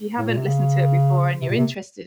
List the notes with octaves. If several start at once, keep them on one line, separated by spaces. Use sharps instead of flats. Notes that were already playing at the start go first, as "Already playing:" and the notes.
A2
A#2
C3
C#3
C3
A#2
C3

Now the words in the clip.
you haven't listened to it before and you're interested